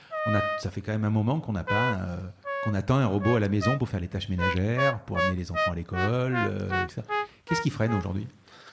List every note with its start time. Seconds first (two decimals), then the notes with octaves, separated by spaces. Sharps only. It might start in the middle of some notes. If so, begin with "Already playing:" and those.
0.13 D#5
1.67 B4
2.46 C#5
3.22 C#5
3.62 D#5
4.39 B4
4.78 C#5
5.16 C#5
5.55 D#5
5.94 F#4
6.33 F4
6.71 F#4
7.10 G#4
7.49 A#4
7.87 G#4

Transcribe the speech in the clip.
on a, ça fait quand même un moment qu'on n'a pas, euh, qu'on attend un robot à la maison pour faire les tâches ménagères, pour amener les enfants à l'école, euh, etc. Qu'est-ce qui freine aujourd'hui?